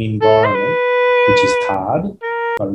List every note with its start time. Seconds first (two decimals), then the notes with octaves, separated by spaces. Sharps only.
0.22 A4
0.44 C5
0.55 B4
2.23 A#4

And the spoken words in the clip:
an environment which is hard, but